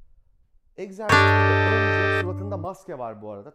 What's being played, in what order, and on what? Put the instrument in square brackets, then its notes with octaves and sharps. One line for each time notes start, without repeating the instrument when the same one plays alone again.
[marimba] G2 [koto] D4 C#5 [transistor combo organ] G4 A4 D#5